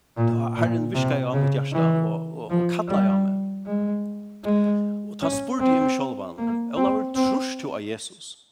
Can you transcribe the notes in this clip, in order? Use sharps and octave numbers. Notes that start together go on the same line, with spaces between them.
A#2
A#2
C3
C#3
E3
F3
G3
G#3
G#3
C#4
C4
A#3
C4
C4